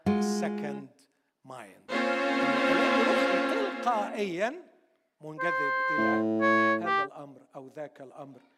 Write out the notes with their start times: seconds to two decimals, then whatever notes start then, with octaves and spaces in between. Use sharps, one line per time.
0.06 G#3 F4 F#4
1.90 A#3 C4 C#4 F4 C5
5.39 C5
5.98 A2
6.42 C#5
6.86 G4